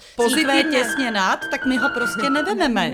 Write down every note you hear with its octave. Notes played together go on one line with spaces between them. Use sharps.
A6
G#6
G6
G#6
G#6
G6
G#6
G6
F#6
F#6
F6
F6
E6
F#6